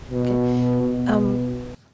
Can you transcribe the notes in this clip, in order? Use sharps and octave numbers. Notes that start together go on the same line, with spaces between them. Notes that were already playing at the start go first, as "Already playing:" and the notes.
B2
B2